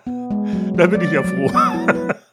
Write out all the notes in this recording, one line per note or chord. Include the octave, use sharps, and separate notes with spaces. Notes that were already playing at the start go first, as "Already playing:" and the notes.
B3
G#3
F#3
F3
D5
F#3
B3
E4
B4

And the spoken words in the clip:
da bin ich ja froh.